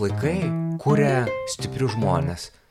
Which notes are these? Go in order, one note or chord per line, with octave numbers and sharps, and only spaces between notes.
G#2
E2
E3
G#3
F#4
C5
C2
A5
C#3